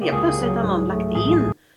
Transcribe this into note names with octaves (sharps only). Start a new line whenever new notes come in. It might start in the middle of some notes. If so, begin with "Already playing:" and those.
Already playing: C#3 A#3 G4 G#4
C#2 G#4
F#3
G#2
A3
A1 G#4